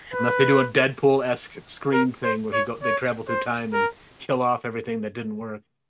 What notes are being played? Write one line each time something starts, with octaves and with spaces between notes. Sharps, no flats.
B4
A#4
C5
C#5
C#5
C5
A#4